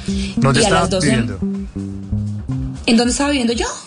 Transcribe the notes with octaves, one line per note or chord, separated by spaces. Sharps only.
G3
A#3
E1
B3
G3
G2
G#2
C3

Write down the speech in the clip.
¿Dónde Y a estaba las 12 viviendo? ¿En dónde estaba viviendo yo?